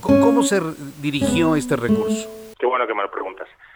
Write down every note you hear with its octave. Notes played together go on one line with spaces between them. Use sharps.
C#4
C#4
B3
A3